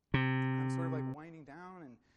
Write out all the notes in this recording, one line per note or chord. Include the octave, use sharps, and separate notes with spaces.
C3